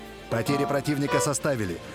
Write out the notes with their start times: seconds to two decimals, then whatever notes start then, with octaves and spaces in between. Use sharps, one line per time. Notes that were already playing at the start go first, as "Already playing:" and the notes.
0.30 F#3
0.46 F3 G3 A#3
0.85 F#5
1.08 F#4 B4 C#5 D5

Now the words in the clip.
Потери противника составили